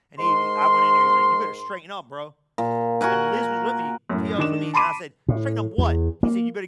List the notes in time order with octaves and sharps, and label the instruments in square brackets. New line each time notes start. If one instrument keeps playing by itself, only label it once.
[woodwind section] G#2 G#3 A#4 C6
[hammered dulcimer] A#2
F#4 A#4 F#5 G#5
[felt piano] F#2 A2
D#3 D4 E7
A5 B5 C6 D6 D#7
[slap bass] A2
E2
A#3